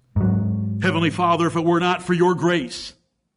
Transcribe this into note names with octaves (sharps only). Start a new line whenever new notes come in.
G#2 F#3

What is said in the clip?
Heavenly Father, if it were not for your grace,